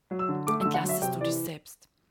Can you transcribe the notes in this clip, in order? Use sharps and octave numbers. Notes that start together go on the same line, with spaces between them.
F#3
E6
D3
A3 D6
E6
D3
F#5
F#3
E5
C3 G5
E3 D5